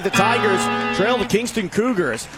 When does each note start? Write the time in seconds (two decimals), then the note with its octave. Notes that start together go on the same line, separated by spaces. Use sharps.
0.14 A#2 G3 B3 G#4 G#5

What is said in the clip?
The Tigers trail the Kingston Cougars.